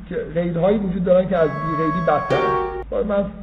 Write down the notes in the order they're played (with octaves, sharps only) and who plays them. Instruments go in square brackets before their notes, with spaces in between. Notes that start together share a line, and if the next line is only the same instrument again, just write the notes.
[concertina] C#5 E5 C#6
[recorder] F#4 [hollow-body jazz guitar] G4 [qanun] A#4